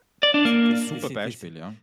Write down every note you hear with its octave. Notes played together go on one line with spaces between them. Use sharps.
D5
D4
A#3